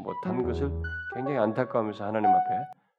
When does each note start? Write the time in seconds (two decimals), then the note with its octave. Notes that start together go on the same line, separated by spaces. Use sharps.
0.08 B5
0.25 F#3
0.43 E2
0.84 F#6
1.12 G4
1.26 C#5
2.24 F#5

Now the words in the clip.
못한 것을 굉장히 안타까우면서 하나님 앞에